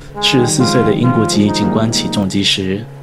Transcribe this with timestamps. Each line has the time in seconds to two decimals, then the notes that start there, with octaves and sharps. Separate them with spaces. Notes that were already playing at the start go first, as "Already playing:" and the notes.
0.15 G#3
0.37 D#3 G3
0.59 F3 G#3 F4
0.81 D#3 G3
1.03 F3 F4
1.32 F3 G#3
1.46 D#4
1.61 G3 A#3
1.91 D#4